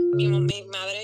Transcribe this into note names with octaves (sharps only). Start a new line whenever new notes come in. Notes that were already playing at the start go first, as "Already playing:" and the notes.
Already playing: F4
C#3